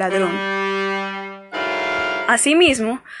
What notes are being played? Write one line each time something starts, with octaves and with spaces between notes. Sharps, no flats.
G3
G#2 D3 F#3 E4 A#4 F5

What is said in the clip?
ladrón. Asimismo,